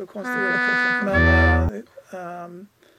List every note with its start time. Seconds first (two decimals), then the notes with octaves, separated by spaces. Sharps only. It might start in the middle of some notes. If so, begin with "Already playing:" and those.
0.25 B3
1.14 E2 D5